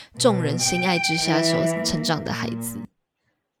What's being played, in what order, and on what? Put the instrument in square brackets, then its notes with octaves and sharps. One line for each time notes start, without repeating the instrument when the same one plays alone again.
[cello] B2
G5
E3
A#3
A#2